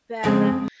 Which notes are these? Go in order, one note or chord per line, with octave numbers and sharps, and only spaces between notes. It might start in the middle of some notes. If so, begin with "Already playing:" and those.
F2 C#3 G#3 C4